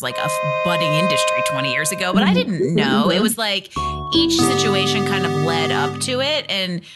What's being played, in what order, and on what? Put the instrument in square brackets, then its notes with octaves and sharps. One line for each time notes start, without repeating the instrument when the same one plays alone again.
[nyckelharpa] C5 D#5
[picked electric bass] D2 [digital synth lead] C#6
[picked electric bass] G1 [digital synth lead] E4
[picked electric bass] G#2 D3 [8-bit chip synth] B3 G4 [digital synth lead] D#6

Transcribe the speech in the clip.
like a budding industry 20 years ago, but I mm-hmm. didn't know. It mm-hmm. was like each situation kind of led up to it. And